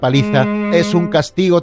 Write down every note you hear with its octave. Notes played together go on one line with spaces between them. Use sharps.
G#3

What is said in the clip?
paliza es un castigo